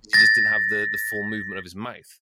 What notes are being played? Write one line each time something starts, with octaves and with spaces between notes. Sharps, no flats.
A6 A#6